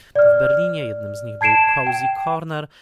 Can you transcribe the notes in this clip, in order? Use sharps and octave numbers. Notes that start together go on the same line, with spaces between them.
D5 F6
A5 G#6 C7 D7 E7
G5